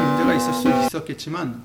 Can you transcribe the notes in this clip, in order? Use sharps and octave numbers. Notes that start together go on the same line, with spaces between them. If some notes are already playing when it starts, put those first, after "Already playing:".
Already playing: A#2 B3
B3
C3 B3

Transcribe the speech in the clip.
문제가 있을 수 있었겠지만